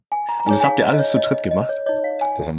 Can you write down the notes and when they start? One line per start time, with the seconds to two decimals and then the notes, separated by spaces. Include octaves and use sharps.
0.12 G#5
0.29 A#5
0.40 A#5
0.47 D#4 G#4 C#5 G#5
0.61 G#5
0.64 F5
0.82 D#5
0.93 D#5
0.99 C#5
1.17 D#5
1.34 D#5
1.51 D#5
1.69 C#5
1.86 D#4 C#5 D#5
2.04 F5
2.21 G#5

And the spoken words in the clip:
Und das habt ihr alles zu dritt gemacht? Das haben